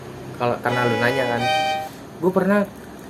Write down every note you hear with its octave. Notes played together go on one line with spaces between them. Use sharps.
C#4 B4
D#5 G5